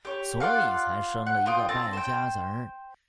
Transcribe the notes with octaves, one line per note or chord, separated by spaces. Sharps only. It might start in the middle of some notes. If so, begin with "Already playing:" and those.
G4 C#5
F4 D5 F5 F#5
F#5
F4 G5 D#6
C4 A5
C5 G5